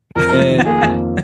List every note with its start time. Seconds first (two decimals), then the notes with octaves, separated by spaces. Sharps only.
0.16 F2 A#4
0.32 F2
0.49 D#3
0.66 A#3 G#4
0.83 F2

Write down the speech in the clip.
Eh,